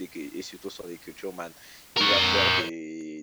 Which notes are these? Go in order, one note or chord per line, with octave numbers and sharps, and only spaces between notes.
A#4 C#5